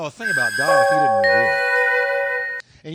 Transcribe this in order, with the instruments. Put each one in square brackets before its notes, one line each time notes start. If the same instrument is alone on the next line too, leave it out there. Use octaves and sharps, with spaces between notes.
[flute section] G6 G#6
[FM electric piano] C#5 G5
[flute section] B4 [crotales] A#6